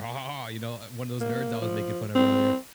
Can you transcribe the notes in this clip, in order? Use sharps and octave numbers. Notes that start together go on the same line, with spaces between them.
A#3
F3
C4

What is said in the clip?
Ha ha ha. You know, one of those nerds I was making fun of earlier.